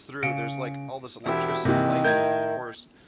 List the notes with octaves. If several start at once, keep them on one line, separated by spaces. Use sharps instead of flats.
C#3 C#7 D7
E1 C4 E4 F#4 G4
C3 D#3 E3 A#3
A2 E4 A#4 G6 G#6